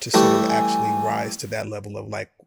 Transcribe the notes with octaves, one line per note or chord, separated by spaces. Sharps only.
E3 G3 A3 G4
G#5